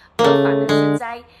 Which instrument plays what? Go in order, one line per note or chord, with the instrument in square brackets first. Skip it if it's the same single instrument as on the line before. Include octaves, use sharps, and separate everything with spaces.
[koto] A#3
[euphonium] C#3 [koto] A3
[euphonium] D3 [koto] G#3